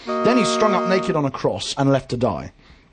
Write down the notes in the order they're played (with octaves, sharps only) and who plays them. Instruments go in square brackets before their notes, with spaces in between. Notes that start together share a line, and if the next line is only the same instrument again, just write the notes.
[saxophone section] A#3 F#4 D#5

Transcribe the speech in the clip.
Then he's strung up naked on a cross and left to die.